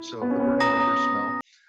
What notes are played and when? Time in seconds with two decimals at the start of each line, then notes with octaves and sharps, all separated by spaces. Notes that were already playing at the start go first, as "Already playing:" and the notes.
Already playing: E4
0.22 B3
0.30 C#4
0.40 B3
0.60 A#5 D#6 A#6